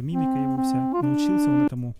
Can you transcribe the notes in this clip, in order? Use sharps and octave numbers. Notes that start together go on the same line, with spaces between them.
C4
C4
F4
D4